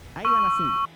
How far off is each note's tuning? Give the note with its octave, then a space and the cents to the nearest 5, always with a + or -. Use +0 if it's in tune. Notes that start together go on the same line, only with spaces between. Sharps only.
C#6 +0 E6 +35